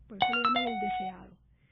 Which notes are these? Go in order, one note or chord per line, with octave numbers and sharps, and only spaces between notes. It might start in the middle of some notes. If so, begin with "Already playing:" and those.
F#5
F6
E6
F5
F#5